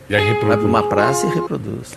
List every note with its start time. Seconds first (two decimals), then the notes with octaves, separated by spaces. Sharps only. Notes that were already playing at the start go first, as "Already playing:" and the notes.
0.18 G#4
0.98 F4